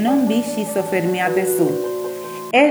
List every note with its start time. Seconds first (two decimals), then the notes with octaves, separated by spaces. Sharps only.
0.07 D4
0.27 D4
0.46 D4
0.66 D4
0.86 D4
1.05 F#4
1.25 B4
1.45 F#4
1.65 C5
1.84 C5
2.04 C5
2.24 C5